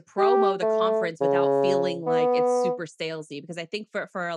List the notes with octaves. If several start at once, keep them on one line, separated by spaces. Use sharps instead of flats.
G4
A3
C#3
B3